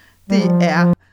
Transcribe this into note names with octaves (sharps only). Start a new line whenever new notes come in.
G3
F3
F3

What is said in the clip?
det er,